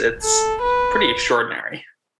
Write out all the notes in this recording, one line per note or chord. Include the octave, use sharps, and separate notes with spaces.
A4
B4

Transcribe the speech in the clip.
It's pretty extraordinary.